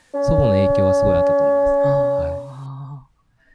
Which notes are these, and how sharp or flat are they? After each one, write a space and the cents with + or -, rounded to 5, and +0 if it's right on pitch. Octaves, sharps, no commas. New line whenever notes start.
C#4 +30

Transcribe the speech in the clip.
祖母の影響はすごいあったと思います。あー